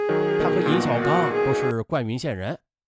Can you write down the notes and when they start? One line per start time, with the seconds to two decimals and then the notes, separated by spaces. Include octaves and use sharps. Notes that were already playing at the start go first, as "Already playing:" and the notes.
Already playing: G#4
0.09 D#3 F#3
0.40 B2 D#3
0.66 A#2
0.71 B2 F#4
1.02 F#4
1.33 G#4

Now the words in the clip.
她和尹小刚都是灌云县人，